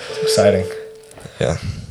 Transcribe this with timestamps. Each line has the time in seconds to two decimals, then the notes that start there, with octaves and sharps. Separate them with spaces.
0.09 A4 D5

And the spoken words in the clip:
exciting. Yeah.